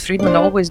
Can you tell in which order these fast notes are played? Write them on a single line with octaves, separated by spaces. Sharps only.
D5 D4 C5